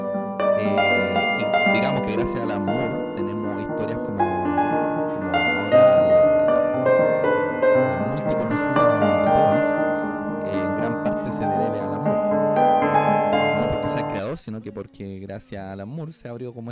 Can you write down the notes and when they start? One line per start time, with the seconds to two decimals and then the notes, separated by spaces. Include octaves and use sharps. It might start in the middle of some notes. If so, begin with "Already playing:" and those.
Already playing: G3 B3 D5
0.14 G3
0.40 D#4 D5
0.65 G3
0.78 F5
0.90 B3
1.16 G3 F5
1.41 D#4
1.54 F5
1.66 G3
1.92 B3
2.17 F4
2.43 D4
2.68 D#3 F5
2.93 B3
3.19 F4
3.44 D4
3.69 D#3
3.95 B3
4.20 F4 G#5
4.45 D4
4.57 G#5
4.71 D#3
4.96 D#3
5.21 D4
5.34 F5
5.46 B3
5.72 C3 D#5
5.98 D#3
6.10 D#5
6.23 D4
6.48 B3 D5
6.73 C3
6.86 C5
6.99 D#3
7.24 D4 B4
7.49 B3
7.62 C5
7.75 C3
8.00 G#3
8.26 D#3
8.51 D4
8.76 D#3 D5
9.01 G#3 F5
9.27 D#3 G5
9.52 D4
9.78 D#3
10.03 G#3
10.29 D#3
10.54 D4
10.79 D#3
11.05 G#3
11.29 D3
11.43 G5
11.55 B3
11.81 D3
12.06 G#3
12.31 D3
12.56 B3 G5
12.82 D3
12.94 G#5
13.07 G#3
13.33 D3 F5
13.58 B3
13.83 D3